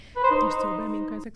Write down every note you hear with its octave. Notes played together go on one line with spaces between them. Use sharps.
B4
C5
D#4